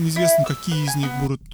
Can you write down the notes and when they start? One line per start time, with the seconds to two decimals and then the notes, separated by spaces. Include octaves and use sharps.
0.16 E4
0.46 E6
0.71 B4
0.88 G#5
1.03 B3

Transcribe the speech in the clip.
неизвестно, какие из них будут